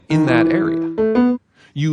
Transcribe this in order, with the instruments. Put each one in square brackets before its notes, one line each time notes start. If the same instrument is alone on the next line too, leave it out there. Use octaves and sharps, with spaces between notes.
[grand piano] D#3
E3
E3
A3
B3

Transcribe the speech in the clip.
in that area. You